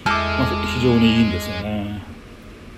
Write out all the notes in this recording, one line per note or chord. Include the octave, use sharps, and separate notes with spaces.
E2 G#3 A4 E5 D6 F6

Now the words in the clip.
まあ、非常にいいんですよね。